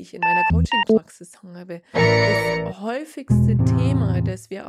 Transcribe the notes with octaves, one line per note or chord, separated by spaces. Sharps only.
A5
E2
A#5
A3
A1 E3 A#4 D5 A#5 C#7
F1 E2 B2 G#3
E2 A2 C3